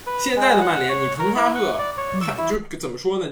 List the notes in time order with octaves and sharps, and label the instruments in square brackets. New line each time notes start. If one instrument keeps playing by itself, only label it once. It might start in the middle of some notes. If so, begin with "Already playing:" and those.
[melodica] B4
G#3
F#5
C#5
A#4
E4
F#5
D5
C#5
E6
E4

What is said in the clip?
现在的曼联，你滕哈赫判就是怎么说呢？